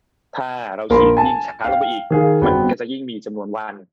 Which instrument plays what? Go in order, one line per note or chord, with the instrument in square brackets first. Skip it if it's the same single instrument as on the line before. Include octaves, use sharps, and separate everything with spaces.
[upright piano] A#1 A#4 B5 C6
G#5 A5
F5 G5
D#3 G#4 F5
G1 B3 C4 F#4 B4 G5